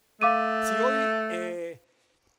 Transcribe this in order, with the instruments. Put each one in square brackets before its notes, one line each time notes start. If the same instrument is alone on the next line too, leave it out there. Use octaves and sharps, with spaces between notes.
[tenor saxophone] A3 [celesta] F5 D6 D#7